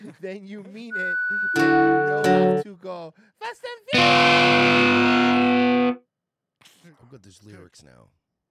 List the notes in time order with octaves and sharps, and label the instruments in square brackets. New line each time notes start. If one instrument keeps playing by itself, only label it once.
[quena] F#6
[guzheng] D3 F#4 [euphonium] E4
[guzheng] D3 A#5 [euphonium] F#3
[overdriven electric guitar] B3 F4